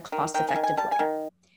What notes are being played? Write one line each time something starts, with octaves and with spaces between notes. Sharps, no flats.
D#3
D#3 G5
G#5
D#3
G#5
G3 A5
G#5
D#3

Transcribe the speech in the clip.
cost effective way.